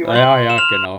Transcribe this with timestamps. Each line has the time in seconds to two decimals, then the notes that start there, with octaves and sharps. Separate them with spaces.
0.15 C6 F#7
0.50 E7
0.58 F6 F7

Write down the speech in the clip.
Ja, ja, genau.